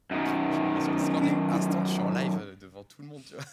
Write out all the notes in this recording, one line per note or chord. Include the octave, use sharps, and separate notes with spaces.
F#2 D#3